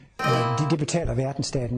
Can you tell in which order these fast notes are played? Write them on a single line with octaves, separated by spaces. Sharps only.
C4 D#5 A#3 E4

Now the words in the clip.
eller det, det betaler verdensstaten.